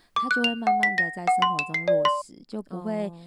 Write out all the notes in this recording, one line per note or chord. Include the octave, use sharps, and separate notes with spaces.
D6
F#6
F7
F#5
B6
A#6
F#5
C6
E7
C7
D5
C6